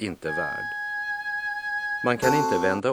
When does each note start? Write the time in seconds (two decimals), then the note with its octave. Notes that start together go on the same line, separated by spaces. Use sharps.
0.27 G#5
2.22 C4 F#4 A4